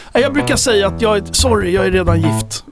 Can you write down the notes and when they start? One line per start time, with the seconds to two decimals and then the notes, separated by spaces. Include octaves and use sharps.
0.17 A2
0.22 G2
0.38 B2
0.53 E2
0.69 F2
0.85 E2
1.39 E2
1.46 F2
1.60 F2
1.76 A2
1.92 F2
2.07 G2
2.23 A2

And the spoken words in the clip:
Jag brukar säga att jag är, sorry, jag är redan gift.